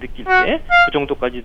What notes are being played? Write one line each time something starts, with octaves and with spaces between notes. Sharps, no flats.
F#4
F5